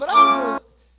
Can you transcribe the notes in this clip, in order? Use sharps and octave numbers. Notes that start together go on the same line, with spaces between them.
A3 C#4 F4 D6